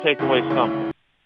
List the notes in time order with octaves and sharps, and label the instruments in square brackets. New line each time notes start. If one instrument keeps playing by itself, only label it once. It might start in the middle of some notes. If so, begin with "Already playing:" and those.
Already playing: [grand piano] D4 F#4
F#1 E2 C#3 E3
D2 C#3 E3 C#4 E4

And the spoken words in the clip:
take away something.